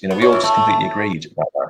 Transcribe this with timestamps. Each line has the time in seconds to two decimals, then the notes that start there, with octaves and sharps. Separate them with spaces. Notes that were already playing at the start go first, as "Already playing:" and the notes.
0.11 B3
0.22 C#4
0.33 E3
0.44 A3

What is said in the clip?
You know, we all just completely agreed about that.